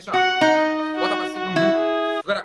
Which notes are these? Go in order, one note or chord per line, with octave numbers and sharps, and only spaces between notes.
F#4 F#5
D#4
D#5
F#4
F#4
E4
G#4